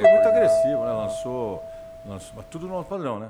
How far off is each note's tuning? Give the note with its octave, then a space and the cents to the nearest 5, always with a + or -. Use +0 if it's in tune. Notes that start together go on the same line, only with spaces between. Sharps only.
E5 -5